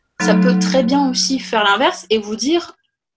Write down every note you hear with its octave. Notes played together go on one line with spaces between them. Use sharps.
F#3 A3 D#4 A4 F#5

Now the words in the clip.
ça peut très bien aussi faire l'inverse et vous dire,